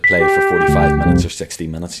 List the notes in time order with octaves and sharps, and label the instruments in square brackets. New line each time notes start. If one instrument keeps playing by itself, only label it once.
[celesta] B6
[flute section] G4
[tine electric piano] D2
C2 F2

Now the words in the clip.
play for 45 minutes or 60 minutes.